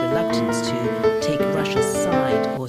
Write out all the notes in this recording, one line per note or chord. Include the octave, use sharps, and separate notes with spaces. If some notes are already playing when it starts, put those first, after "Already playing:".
Already playing: E4
A3
A#2
A#4
E4
A3
A4
D4
G3
G3
A4
D4
C4
A3